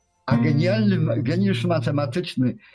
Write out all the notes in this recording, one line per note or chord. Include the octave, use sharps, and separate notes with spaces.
A#2 A#3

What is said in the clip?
a genialny geniusz matematyczny,